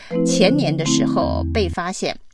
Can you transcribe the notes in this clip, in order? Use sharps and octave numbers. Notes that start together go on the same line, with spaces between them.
F3 A3 C4 E4 B4
C5
D3
A3 C4 E4
E2